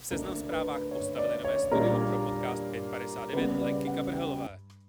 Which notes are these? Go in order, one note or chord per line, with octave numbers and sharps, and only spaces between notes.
D2 D3 A#3 D4 A#4
B4
C#5
D5
C#5
A#2 G3 A#3 D4 A#4
C#3 G3 B3 B4
D5
F#5
G5